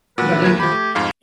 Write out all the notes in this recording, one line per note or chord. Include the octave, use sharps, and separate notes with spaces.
A#2 F#4 B4
D2 A#3 G#6
F3 G4 B5
A3
F2 G#2 F5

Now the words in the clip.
ברגע.